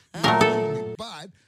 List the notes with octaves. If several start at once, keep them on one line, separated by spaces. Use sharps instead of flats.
A#2 F#3 A3 A#4
A4